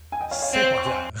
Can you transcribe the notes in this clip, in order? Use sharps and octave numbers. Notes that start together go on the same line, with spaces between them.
G#5
D#5 G5
C#5 F5
C#5 F5
C4
C#6
G#5 C6